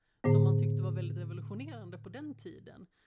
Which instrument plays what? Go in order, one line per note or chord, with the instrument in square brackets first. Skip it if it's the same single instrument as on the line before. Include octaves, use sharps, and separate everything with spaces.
[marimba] A2 D3 B3